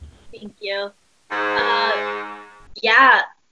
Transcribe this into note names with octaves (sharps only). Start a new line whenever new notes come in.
G#2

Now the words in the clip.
Thank you. Uh, yeah,